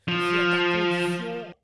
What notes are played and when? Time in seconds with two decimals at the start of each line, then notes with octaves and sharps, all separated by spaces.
0.08 F3